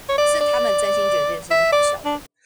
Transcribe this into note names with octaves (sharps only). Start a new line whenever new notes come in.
C#5
D5
D5
E5
D5
D4